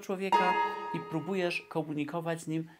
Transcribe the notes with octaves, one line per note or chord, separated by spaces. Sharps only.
G#4 A#5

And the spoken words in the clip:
człowieka i próbujesz komunikować z nim